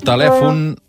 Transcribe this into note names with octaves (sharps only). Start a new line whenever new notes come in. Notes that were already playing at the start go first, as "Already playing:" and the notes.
C4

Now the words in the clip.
telèfon